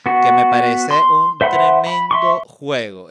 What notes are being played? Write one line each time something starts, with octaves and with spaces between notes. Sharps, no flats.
B3 F#4
C6
C5 E5 F#5 B5 C6
B5
E5 C6 C#6